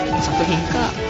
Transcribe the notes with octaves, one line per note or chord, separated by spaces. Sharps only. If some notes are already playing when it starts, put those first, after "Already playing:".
Already playing: D#3 F#5
A5
E2 G5
A5
D#3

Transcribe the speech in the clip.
作品か、